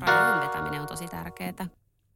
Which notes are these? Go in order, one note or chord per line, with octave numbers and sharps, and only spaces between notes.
F#4 A#4 D5 F5 F#5